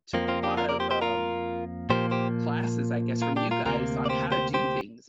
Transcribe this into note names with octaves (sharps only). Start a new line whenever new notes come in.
F2 F3 A#3 C4
C4 F4
D4 G4
F4 A#4
A#4 D5
G4 C5
G4 C5
F4 A#4
A#2 F3 A#3 G4 C5
G4 C5
F4 A#4
D4 G4
F4 A#4
D2 C3 A#3 F4 A#4
D5
G4 C5
G4 C5
G4 C5